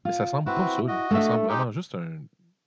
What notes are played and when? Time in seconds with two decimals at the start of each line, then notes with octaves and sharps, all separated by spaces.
0.05 F4
0.46 C4 E4 F#4 B4
0.88 F#4 D#5
1.11 A3 D4 E5
1.49 G#3 D#4 G4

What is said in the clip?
Mais ça semble pas ça. Ça semble vraiment juste un